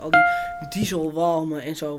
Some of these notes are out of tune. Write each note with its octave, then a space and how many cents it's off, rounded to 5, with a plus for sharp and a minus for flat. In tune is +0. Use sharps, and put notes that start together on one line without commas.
F5 +5